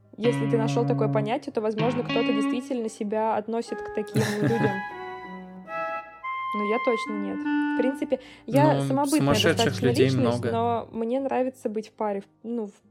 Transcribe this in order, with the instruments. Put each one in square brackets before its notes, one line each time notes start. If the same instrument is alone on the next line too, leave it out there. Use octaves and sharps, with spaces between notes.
[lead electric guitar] C#3
G#2 D#3
C#4
[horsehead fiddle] G#4
G#3
G#5 B5
F#4 B5
F#3
E5 G#5
[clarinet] C6
D4
D4
[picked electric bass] G#2 F#3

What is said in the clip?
Если ты нашел такое понятие, то, возможно, кто-то действительно себя относит к таким людям. Но я точно нет. В принципе, я ну, самобытная достаточно людей личность, много. но мне нравится быть в паре, ну, в